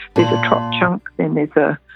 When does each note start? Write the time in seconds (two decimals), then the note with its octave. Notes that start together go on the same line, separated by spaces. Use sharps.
0.16 A#2 A5 C6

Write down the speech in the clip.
there's a trot chunk, then there's a